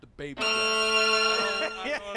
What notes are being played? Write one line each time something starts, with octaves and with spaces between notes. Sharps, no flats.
A3 F6